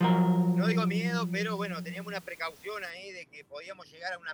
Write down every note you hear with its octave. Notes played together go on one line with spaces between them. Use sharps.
F3 F#3 A#4